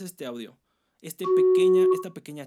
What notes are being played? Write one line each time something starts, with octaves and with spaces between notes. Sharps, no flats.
F#4